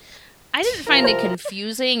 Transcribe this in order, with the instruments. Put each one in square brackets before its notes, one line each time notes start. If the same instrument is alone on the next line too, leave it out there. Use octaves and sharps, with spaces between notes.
[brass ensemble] C2 C3 F3 [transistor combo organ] A#4